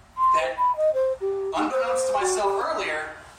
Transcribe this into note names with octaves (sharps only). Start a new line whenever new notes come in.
C6
C5
B5
D#5
C5
G4
D#4
C5
C5
F#4
G4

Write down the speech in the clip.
that unbeknownst to myself earlier,